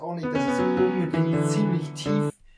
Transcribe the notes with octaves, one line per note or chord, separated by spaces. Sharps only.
B3
C#4
B3
F#3
F#3
E3
D3
D3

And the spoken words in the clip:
auch nicht, dass es unbedingt ziemlich tief